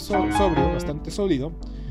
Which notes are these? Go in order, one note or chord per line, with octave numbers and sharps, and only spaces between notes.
G#2 F#5
G#5
F3 G#5